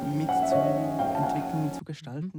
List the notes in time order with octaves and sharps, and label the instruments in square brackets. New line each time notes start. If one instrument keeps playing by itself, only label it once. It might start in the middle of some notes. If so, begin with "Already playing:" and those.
Already playing: [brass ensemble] G#2 F3 A#3 C#4 [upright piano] G5
[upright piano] F#5 G#5
E5
C#5 D#5
F5 G5
A5
F#5 G#5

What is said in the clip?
mit zu entwickeln, zu gestalten.